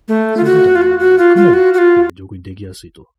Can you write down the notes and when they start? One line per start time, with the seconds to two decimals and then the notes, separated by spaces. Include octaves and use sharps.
0.08 A3
0.37 F4
0.45 F#4
0.75 F4
0.82 F#4
1.00 F#4
1.18 F4
1.37 F4
1.54 F#4
1.74 F#4
1.78 F4